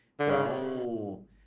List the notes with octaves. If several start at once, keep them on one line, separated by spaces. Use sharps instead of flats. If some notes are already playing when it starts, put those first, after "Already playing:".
D3
C#3